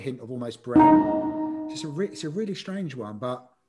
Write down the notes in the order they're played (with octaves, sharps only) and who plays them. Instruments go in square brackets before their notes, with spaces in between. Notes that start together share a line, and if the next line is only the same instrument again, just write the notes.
[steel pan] D#4 A#5